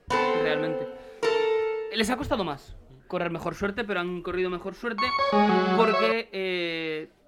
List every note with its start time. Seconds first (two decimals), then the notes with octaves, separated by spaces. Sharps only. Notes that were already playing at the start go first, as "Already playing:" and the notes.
0.10 B3 C4 A4
1.23 A4 A#4
4.98 C#6
5.19 C#5
5.32 G#3
5.49 F#3
5.80 E5
5.94 C#5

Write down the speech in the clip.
realmente. Les ha costado más correr mejor suerte, pero han corrido mejor suerte porque eh,